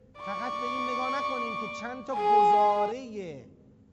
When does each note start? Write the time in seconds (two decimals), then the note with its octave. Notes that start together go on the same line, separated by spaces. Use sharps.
0.19 D5 C#6
2.13 G#4 G#5